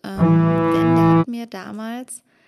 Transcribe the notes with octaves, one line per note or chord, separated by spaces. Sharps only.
A2 E3